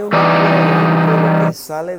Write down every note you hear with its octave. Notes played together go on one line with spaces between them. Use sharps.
E3 G3 D#4 D5